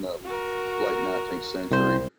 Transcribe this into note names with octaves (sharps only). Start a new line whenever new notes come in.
F#4 A#4
C2 C5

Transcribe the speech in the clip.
the late 19th century.